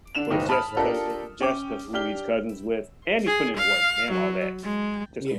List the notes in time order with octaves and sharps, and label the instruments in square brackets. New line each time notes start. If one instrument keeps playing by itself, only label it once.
[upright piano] D3 D4 E7 F7
F#1 B1 D#3 D#4 B4 G5
A5 B5 D#6 F6
D4 F4 G4 A4 A#4
C#4 G5 D6
D4 G4 F6 G7
[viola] G#4
F5
F#3
G#3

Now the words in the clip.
But Right, just right. because just because who he's cousins with, and he's putting in the work, damn all that. Just yeah.